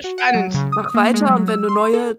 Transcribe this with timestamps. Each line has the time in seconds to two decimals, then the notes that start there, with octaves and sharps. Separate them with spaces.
0.04 F#4
0.18 F#5
0.35 F#3
0.54 C#3
0.72 D#6
0.94 A#3
1.14 G#3
1.28 F#3
1.48 E6
1.69 C6
1.93 A4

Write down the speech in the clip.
spannend. Mach weiter und wenn du neue,